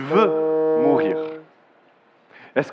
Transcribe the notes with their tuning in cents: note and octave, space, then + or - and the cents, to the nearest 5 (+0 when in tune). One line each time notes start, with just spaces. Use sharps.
D#3 +25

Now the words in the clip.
veut mourir? Est-ce